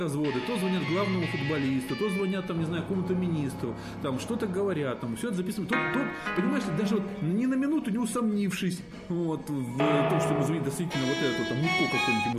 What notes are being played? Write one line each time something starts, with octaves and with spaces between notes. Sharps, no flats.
D2 D#5 A5
A#1 C#6 C7
F#2 F#3 C#4
D5
C#2 G#2 F3
D#3 D#4 F4
G3 G#3 B4
F#2 D#3 G#4 E5
E4
F#4 C#6
G#5 D#6